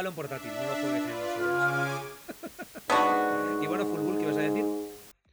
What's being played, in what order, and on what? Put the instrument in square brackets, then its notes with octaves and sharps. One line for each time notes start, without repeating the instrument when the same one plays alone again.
[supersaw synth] D4 E5
F4 B4 D5
[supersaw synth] C#3 G#5 D6 [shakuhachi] F4
[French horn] G#2 [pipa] B3 D4 F#4